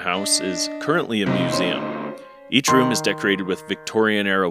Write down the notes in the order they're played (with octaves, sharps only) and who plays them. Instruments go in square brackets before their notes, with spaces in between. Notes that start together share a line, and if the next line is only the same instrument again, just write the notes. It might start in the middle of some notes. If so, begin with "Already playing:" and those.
[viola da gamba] D4 [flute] D#5
[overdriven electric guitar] D2 D#4 [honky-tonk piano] C3
[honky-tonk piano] C#4 C5
[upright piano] D#3 C6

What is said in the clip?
House is currently a museum. Each room is decorated with Victorian era